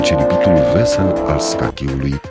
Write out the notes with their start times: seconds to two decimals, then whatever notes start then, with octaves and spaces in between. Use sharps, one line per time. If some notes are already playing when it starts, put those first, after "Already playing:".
Already playing: A#2 F3 C4 D4
0.97 F2 E3 A3 D4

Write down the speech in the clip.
ciripitul vesel al scachiului